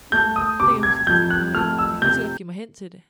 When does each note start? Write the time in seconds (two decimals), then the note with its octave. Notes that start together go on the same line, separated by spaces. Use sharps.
0.12 A3 G6
0.36 D#6
0.60 C3 D6
0.83 G#6
1.07 F2 G6
1.30 F#6
1.54 A3 F6
1.79 E6
2.02 C3 G6